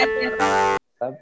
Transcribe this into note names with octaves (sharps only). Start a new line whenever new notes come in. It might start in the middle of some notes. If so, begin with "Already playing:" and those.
Already playing: A3
G2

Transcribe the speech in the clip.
De...